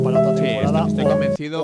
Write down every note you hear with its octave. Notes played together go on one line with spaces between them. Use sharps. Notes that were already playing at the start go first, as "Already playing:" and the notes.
Already playing: C3 E3 G#3
E5
F#2 D#3 G#3
C#5